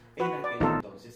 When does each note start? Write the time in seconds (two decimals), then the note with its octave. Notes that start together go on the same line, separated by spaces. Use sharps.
0.20 F#4 B4
0.44 D5
0.60 A1 D#3 B3 D#4 F4 A4